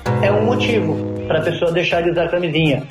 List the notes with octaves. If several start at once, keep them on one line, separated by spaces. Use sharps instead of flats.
G#2 B2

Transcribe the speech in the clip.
é um motivo para a pessoa deixar de usar a camisinha.